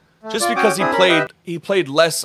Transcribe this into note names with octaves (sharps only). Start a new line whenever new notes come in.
A3
F4 D5
C#4 F#4 C#5 G5 D6 D#6
C4 D4 E4 G#4 D#6
C#4 A#4 B5
G4 B4 D#5 E5